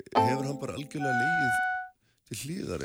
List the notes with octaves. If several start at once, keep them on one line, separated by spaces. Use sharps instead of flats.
A3 C4 A4
F#5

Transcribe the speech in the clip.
hefur hann bara algjörlega leið til hlýðar?